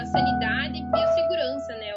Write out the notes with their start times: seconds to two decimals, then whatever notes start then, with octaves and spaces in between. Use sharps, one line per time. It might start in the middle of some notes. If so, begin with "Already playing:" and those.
Already playing: E2 C#3 E3 G#3 F#5
0.14 E2 C#3 E3 G#3 F#5 F#6
0.93 E5 E6